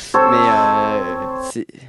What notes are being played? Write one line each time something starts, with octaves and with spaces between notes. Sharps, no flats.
C4 A4 C5 C#5